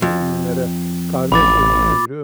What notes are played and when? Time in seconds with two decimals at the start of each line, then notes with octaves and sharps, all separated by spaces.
0.02 F2
1.32 A1 B5 D6 A6